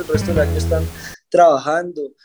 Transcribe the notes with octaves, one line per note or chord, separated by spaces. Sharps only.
G#2
G3
F#2
E2